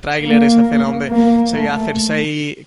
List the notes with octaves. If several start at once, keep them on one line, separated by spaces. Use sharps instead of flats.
A#3
A#3
A3